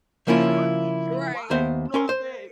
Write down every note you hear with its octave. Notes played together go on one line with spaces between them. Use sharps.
C#3 F3 A#3 C#4 E4 F4
D#2 B3 C5 E5
C#4 A#4 C6
C5